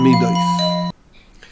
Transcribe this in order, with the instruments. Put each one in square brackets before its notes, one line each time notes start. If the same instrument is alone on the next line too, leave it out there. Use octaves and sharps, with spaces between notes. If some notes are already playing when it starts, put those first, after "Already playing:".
Already playing: [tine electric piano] F3 [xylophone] B5
[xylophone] F5
B5
D#5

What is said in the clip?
Midois.